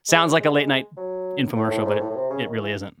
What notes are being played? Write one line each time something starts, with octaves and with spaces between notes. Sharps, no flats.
G#3
F#3
G#3
F#3
A2
A2
G#2
A2
A2
C3
C#3
D#3
E3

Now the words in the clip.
Sounds like a late night infomercial, but it, it really isn't.